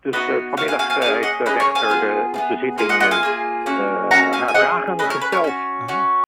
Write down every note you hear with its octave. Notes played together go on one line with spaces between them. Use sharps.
B3 D#4 F#4 B4 D#5
B3 D#4 F#4 C#5 F5
F5 G#5
F5 G#5
F5 G#5
A#3 C#4 G#4 F5 G#5
D#5 F#5
A#3 C#4 G#4 B4 D#5
A#4 C#5
F5 G#5
B3 F4 G#4
B3 F4 G#4
A#3 F4 G#4 F5 G#5
D#5 F#5
D#5 F#5
F5 G#5
A#3 F4 G#4
A#3 C#4 F#4
A#3 C#4 F#4 F#5 A#5
F5 G#5
G#5
C#4 G#4 D#5 F#5
C#4 G#4 B4 D#5
A#4 C#5
B4
A#4 C#5
C#4 F#4
C#4 F#4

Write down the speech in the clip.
Dus vanmiddag heeft de rechter de, op de zitting haar vragen gesteld. Aha.